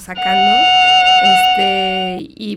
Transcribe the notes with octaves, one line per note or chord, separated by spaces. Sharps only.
F#5 F7